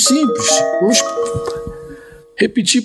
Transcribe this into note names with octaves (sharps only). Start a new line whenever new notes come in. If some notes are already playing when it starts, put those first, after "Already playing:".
C#5 D#6
D#6
A#4
C#6
C#4 D#5
E5
E4 E5
E5
C#5 C#6
D#6
A#4
C#6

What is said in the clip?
simples. Vou repetir